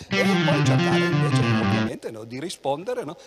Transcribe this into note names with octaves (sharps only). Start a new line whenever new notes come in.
G3
G3
F3
D#3
D3
C3
F3
F3
D3
C3
A#2
A2
G2
A2